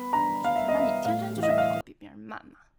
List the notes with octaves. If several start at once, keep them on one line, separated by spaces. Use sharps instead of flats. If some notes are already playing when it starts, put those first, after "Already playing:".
Already playing: B3 B5
D4 A#5
B3 F5
E5
D#5
B3
E5
A2 F5
E3
D#5
E5
F5